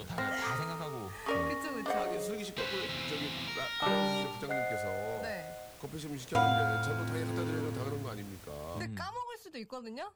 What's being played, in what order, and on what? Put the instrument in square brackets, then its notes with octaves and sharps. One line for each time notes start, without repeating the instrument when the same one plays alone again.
[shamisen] C4 [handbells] F6 A#6 C7
[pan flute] A4 [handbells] A#5 D6 D#6
[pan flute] C#4 [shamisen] G#4 A#4 D5 [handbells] C#6 A#6
[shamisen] D4 C5 F#5 [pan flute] G#4 [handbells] D#5
[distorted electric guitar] C#4 B4 [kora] C5
[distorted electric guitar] E2 C3
A#4
[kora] G3 D4
[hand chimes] C5 D#5 F#5 F#6 C7
[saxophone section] F2 [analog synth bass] A2 [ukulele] E4 F#5 B5 [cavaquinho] F5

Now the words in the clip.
예. 다, 다 생각하고. 예. 그쵸, 그쵸. 아니 슬기 씨 거꾸로 저기 라- 아나운서실의 부장님께서 네. 커피숍 시켰는데 잔돈 당연히 갖다 드려야 되는 당연한 거 아닙니까? 근데 까먹을 수도 있거든요?